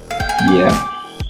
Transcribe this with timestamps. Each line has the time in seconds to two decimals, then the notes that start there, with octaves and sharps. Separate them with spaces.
0.11 F5
0.20 G5
0.29 G#5
0.38 G5
0.48 D6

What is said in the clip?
Yeah.